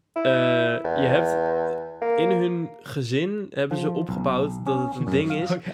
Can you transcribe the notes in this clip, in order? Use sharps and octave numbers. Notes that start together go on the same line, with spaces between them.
E4
E2
A#3
F3
B1
C#4
F#2
F5